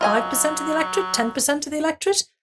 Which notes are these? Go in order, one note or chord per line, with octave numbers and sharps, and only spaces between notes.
F#3 F4 D#5 G#5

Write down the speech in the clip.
5% of the electorate? 10% of the electorate?